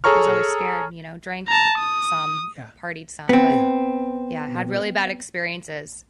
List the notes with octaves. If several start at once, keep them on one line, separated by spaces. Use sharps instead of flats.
G#4 A4 C#5 A#5 C#6 F6
A5 A#5
D#6
B3 C4